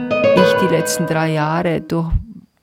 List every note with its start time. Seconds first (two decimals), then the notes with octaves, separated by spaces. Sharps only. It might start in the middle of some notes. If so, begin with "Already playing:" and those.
Already playing: D#3 B3
0.11 D#5
0.24 C#5
0.36 D#3 B4
0.80 D#4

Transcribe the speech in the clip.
ich die letzten drei Jahre durch